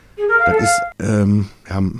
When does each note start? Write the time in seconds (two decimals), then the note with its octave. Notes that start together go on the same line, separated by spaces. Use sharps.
0.17 G#4
0.28 A#4
0.39 F5
0.49 A4
0.60 F5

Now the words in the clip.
das ist ähm, ja,